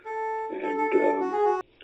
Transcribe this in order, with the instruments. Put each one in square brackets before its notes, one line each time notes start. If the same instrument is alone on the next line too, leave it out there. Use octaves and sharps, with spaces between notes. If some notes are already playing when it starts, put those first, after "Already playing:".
[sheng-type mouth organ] A4
A4
A4
A4
F#4
G#4
F#4